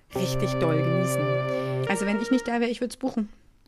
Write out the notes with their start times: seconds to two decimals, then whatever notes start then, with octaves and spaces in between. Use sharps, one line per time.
0.15 C3 D5
1.87 A#4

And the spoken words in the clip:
richtig doll genießen. Also wenn ich nicht da wäre, ich würde es buchen.